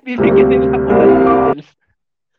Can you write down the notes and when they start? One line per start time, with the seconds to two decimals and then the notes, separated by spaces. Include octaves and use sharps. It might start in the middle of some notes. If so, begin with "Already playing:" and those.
0.18 D2 C3 G3 A#3
0.90 C2 C3 G3 A#3 A#4
1.09 F5
1.27 D6